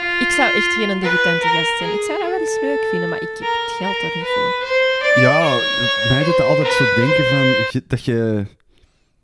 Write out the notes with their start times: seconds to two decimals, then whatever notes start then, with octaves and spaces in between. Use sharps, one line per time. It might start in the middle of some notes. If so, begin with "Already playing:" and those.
Already playing: F4
1.03 B4
1.42 A#4
1.82 G#4
2.23 A4
3.42 A#4
3.82 A#4
4.22 B4
4.63 C5
5.03 D5
5.43 C#5
6.22 C5
6.63 B4
7.03 C5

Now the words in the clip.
ik zou echt geen degoutante gast zijn. Ik zou dat wel eens leuk vinden, maar ik heb het geld er niet voor. Ja, mij doet het altijd zo denken van je- dat je.